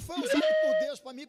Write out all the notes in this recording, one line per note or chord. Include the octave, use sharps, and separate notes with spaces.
C#4
B4
C#5
D4
D#5